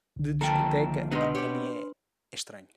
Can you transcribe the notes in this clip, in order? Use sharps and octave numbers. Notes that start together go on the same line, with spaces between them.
C2 D3
D#2 F3 A4 G5 A#5
B2 G#3 B3 D4 D#4 G4 B4 C6
G4 C#5 D5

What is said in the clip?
de discoteca, pá, para mim é, é estranho.